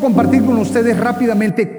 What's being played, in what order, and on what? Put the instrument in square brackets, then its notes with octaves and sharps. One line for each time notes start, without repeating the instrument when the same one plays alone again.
[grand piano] G2 F#3 C4